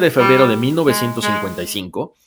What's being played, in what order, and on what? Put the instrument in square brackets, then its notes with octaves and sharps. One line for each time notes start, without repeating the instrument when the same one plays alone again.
[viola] G3
G#3
G#3